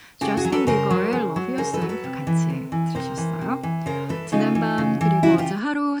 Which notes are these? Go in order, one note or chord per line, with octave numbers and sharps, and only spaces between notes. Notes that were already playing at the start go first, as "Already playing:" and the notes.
C#3 G4 A4
F#4 G#4
F#3
A4 B4
C#3 A#4 C5
F#3
C#3
F#3
C#3 A#4 C5
A4 B4
F#3
A4 B4
C3
E3
C3
E3
C3 A#4 C5
E3
C3
E3
C#3 A#4 C5
E3 A4 B4
C#3 D#4 F4
E3
C#3
E3
C#3 E4 F#4
F4 G4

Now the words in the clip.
저스틴 비버의 Love Yourself 같이 들으셨어요. 지난밤 그리고 어제 하루